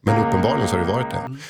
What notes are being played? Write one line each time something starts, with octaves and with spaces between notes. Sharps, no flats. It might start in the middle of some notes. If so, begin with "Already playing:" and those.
C#2 C#3 A#3